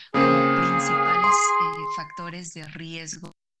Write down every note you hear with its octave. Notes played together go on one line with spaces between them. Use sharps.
C#3 A#3 C4 G#4
C6